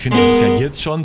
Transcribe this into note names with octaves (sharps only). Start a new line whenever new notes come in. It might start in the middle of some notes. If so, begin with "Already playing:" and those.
G#3 B3 A#4